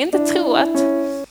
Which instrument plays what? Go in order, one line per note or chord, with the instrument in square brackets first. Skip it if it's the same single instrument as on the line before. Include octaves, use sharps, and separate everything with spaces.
[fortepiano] D4 [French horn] E4
[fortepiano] C#4